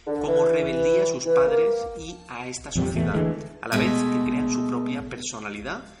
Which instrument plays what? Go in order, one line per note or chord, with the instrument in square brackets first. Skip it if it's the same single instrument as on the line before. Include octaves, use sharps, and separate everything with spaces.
[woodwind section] D3
E3
E3
A#3
[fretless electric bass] A#1 F2 C3 G3
A1 E2 B2 A3
D3 E3 G#3 A3
[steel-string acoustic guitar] B2 G#3 A3